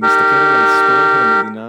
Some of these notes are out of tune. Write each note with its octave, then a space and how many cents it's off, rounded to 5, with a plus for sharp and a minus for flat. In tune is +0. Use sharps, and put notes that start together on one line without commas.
D#4 -25 G4 -10 A#4 -25